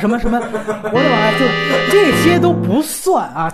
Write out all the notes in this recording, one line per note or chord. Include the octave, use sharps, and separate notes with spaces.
E3 C4 G4 G#4 D5
A2 F3 B3